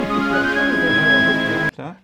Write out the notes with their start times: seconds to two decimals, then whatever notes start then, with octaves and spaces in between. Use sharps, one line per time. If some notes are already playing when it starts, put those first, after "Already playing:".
Already playing: G#3 C#4 F4 G#4
0.10 D#6
0.21 F6
0.32 F#6
0.44 G6
0.55 D#3 G#3 C4 E4 G#6
1.47 G#6